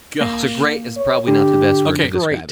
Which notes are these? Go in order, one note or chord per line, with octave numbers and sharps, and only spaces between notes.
A#3
C#5
D3 G4